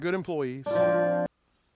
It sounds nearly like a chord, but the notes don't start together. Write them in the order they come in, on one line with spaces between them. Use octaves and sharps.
D4 F4 F3 C4